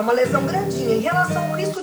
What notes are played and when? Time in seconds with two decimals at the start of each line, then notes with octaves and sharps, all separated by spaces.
0.24 F#2 C3 D#3 E3 G3
1.12 D#3
1.28 D#3 G3 D#4 D#5